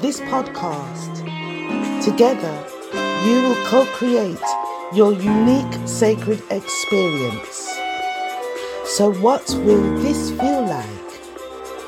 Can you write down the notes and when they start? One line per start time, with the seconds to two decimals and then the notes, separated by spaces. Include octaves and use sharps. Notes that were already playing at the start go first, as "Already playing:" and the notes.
0.17 D#3 C#4
0.57 E3 G#5
1.27 D#4
1.69 G#3 B3 C#4
2.20 F#4 C#5
2.93 G3 D4 C5 E5
4.42 F5 G#5 A#5 C6
5.27 D#2 C4
5.45 A#2 F3
6.66 C#6
7.67 F#5
8.40 B4
9.49 F1
9.69 D#2
10.39 F#5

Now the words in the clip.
this podcast. Together, you will co create your unique sacred experience. So, what will this feel like?